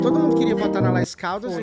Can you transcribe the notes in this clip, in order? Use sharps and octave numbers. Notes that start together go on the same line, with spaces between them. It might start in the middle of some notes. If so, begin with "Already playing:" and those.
Already playing: E3 G3 C4
E3
A#3
G3
D#4
B2